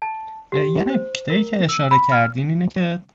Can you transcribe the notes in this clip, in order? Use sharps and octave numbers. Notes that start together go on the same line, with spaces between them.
A5
G4
C5
A#4
E6
B5
F6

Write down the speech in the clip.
یه نکته که اشاره کردین اینه که